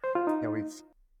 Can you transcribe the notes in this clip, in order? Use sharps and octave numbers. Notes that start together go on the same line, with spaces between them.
C5
F4
D#4